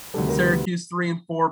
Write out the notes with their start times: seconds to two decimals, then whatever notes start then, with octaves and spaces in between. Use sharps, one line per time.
0.14 D2 C3 D#3 G3 A4
0.29 A#4
0.40 A#4
0.44 B4